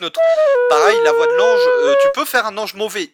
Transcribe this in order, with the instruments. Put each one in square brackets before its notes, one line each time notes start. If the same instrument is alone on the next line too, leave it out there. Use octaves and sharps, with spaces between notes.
[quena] E5
D#5
C#5
B4
A#4
G#4
A#4
B4
C#5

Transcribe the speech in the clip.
neutre. Pareil, la voix de l'ange, euh, tu peux faire un ange mauvais.